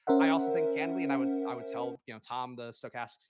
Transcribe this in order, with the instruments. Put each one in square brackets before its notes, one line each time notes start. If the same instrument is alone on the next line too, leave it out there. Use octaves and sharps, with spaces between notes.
[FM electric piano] C#4 A#4 C5 E5 F#5